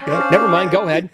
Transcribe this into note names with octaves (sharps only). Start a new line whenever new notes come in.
C#4 D4 C5 D5 F5